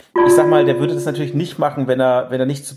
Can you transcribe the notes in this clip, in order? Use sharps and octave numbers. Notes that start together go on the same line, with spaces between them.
F4 D5